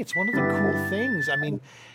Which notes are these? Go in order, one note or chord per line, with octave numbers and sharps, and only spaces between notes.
B6
G2 D3 B3 E4 G4 A6
A6
A6